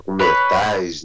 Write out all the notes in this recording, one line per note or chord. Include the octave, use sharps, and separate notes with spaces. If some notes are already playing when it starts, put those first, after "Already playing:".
B4 C#5 B5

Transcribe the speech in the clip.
com metais,